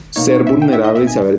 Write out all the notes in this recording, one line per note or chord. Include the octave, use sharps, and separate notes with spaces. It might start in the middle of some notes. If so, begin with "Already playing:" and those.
B2 A#3 D#4 C#5
C#5
E5
G5
E5
D#5
E5
G#5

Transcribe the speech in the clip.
Ser vulnerable y saber